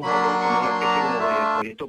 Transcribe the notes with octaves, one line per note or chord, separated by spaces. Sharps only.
F#3 A#3 D4 B5
C6
C#6
F#3 A#3 D4 C6
A#5
A5
A3 D4 F4 E5